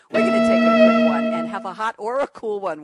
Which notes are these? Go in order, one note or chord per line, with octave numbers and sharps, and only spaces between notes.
A#3 E5